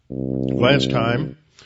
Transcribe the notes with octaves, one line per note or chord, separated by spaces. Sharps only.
C2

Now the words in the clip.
Last time